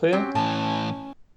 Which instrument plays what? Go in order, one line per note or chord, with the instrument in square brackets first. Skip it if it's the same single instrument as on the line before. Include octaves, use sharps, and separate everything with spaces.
[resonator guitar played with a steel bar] F#3 C4 G4 [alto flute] C#4
[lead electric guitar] A2 E3 [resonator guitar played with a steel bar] A5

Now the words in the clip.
Fede?